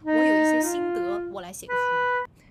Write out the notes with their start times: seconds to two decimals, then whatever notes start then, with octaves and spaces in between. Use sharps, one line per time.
0.03 D#4
0.63 F4
1.68 B4